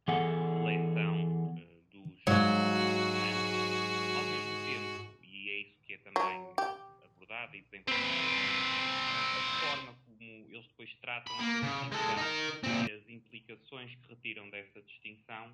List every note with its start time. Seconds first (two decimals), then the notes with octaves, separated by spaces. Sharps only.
0.08 E3 B3 G#4 A4 F#5
2.27 G#2 F#3 F4 F#4 G#4
6.16 F#3
6.58 G4
7.88 C4 B4
11.27 B5
11.40 A#3
11.63 C#3
11.92 G#3 A4
12.17 D#4 A#4
12.63 A#2 C4